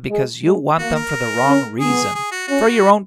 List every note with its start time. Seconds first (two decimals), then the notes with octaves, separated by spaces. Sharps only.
0.10 G#3
0.45 G#3
0.78 A#3 F#4
0.96 A#4
1.46 C#4
1.80 B3 G#4
2.15 G#4
2.32 F#4
2.48 C#4 F#4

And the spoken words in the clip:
because you want them for the wrong reason, for your own